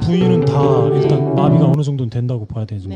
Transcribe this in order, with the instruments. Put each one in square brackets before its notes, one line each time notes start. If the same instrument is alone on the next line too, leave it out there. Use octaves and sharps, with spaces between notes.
[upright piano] G4
[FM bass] B2 [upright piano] A4
[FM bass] C#3
C#3
[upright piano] A4
[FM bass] D3 [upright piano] G4
[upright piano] G4
F#4
[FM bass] D3 [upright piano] E4
[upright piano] C#4
[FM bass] F#3
[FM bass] E3 [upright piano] D4